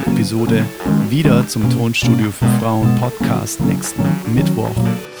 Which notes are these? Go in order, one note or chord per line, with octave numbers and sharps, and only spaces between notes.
C#3 F#3 A#3 C#4
C#3 F#3 A#3 C#4
D#3 G#3 C#4
D#3 G#3 C#4
B2 A#3 C#4
B2 A#3 C#4
B2 G#3 B3
B2 G#3 B3
C#3 F#3 A#3 C#4
C#3 F#3 A#3 C#4
D#3 F#3 C#4
D#3 F#3 C#4
A#2 F#3 A#3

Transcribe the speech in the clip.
Episode wieder zum Tonstudio für Frauen Podcast nächsten Mittwoch.